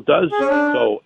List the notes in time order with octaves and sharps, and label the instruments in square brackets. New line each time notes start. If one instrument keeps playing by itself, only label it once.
[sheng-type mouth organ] G#4
C#4
D4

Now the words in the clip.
does go